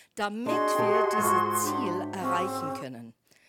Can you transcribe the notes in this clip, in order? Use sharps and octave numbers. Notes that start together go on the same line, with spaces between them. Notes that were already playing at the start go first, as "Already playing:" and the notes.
D4 F#4 G#4 D#5 C6
G4 A5
G#2 A3 F4
F#3 D4 G4
G#3 C4 C#4 F#4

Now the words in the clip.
damit wir dieses Ziel erreichen können.